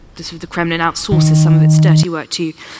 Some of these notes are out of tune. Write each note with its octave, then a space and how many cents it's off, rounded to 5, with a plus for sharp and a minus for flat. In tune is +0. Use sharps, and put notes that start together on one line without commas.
D#3 -5